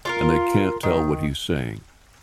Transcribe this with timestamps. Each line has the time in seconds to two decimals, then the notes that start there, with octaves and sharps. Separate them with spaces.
0.05 F4 F#4 A#4
0.83 D#3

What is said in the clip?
and they can't tell what he's saying.